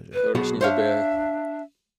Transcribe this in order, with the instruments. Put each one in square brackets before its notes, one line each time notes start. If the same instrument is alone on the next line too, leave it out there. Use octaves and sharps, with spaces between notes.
[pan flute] B4
[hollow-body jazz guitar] B1 B3 F#4 [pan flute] G#4
[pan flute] D4 [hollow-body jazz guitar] C5 C#5 F5 [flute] E5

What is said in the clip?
Že? V dnešní době.